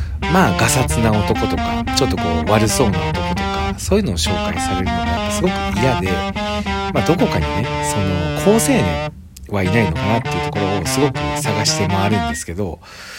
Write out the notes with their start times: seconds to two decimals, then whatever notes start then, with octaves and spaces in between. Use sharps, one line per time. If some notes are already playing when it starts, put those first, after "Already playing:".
0.23 G3
0.46 F3
0.67 D3
0.90 D#3
1.13 F3
1.35 C4
1.58 A#3
1.88 C4
2.18 A#3
2.47 G#3
2.69 G3
2.93 D#3
3.14 F3
3.37 G3
4.27 G#3
4.57 C4
4.87 A#3
5.06 A#3
5.17 G#3
5.47 G3
5.77 F3
6.06 G3
6.36 G#3
6.67 G3
6.97 G3
7.19 D#3
7.41 D3
7.64 D3
9.65 D#3
9.96 C3
10.25 D3
10.55 D3
10.85 C3
11.15 D3
11.45 D3
11.68 D#3
11.90 F3
12.12 A#3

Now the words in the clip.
まあガサツな男とかちょっとこう悪そうな男とかそういうのを紹介されるのがやっぱすごく嫌で、まあ、どこかにねその好青年はいないのかなっていうところをすごく探して回るんですけど